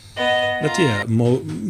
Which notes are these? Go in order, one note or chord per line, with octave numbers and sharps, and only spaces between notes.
B3 D#5
F4 A#5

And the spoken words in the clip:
that yeah, mo-